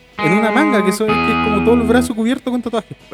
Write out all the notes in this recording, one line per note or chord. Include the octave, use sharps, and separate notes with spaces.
G#3
E2 G#4